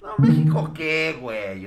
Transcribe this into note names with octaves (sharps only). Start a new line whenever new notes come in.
C#3
A#3
D#3